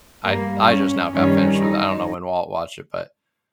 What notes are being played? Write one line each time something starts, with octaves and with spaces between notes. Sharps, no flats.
G2 G3 A#3
C#4
G2 D#3 G3 C#4
D#4